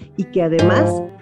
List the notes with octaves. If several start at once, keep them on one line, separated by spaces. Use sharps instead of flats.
G#2 F3